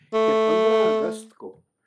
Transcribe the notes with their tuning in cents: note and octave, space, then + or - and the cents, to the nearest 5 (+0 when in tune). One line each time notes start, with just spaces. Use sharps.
A3 +0